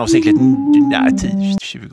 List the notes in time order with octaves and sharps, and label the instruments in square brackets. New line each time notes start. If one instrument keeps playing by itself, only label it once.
[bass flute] E4
D#4
C4
C#4
D4
C#4
C4
G3
F#3
G3